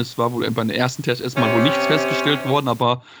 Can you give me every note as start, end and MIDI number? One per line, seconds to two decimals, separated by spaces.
1.36 2.54 48
1.36 2.54 61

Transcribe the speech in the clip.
Es war wohl bei den ersten Tests erstmal wohl nichts festgestellt worden, aber